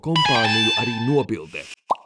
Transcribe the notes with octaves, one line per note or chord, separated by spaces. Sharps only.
B5
G#5
G5
A5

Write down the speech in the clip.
kompāniju arī nobildē.